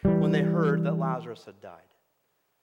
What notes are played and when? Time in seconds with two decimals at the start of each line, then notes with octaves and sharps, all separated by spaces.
0.05 E3 G3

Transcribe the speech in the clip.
when they heard that Lazarus had died.